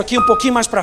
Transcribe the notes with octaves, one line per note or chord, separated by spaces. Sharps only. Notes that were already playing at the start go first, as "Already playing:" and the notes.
D#6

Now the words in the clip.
aqui um pouquinho mais para